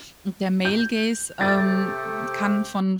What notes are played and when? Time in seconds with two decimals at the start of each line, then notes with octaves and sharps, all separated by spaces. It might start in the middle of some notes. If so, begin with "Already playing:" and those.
0.65 G6
1.41 C3 A3 G4 A6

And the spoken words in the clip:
Und der Male Gaze ähm, kann von